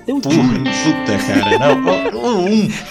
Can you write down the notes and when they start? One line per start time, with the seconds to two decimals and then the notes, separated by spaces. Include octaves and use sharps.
0.31 C3
0.66 C4 D4
1.43 A5
1.65 C4
1.90 C#4 E5